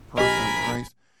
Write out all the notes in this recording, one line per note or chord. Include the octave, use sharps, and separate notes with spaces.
A#1 G4 A#4 D#5 G#5 B5 B6